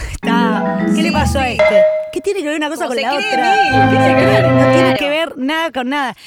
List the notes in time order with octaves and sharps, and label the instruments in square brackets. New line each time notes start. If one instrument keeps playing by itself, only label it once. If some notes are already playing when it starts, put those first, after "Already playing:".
[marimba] F#3 G#3 A#3 C#4 G#4
G#4 B4
E5 G5 G#5 B5 F6 F#6
F3 G3 D#4
F#3 G#3 A#3 E4 G#4
E2 B2 G3
[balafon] D#5
[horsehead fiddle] G5
[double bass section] A1 [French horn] C4
[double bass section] F#1 B2 [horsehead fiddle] E5
[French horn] C4